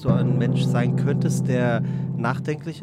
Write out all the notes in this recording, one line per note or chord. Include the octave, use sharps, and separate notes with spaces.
C3 E3 F#3 B3